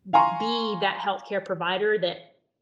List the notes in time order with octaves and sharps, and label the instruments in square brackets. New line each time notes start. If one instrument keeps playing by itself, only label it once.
[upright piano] F5 G#5 A#5 C6 C#6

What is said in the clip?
be that healthcare provider that